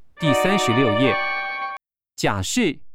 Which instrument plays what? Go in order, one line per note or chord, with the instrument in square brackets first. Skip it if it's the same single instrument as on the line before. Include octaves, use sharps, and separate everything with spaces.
[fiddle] D#4 F#4 [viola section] D5
[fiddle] G5 C#6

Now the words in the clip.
第三十六页；假释，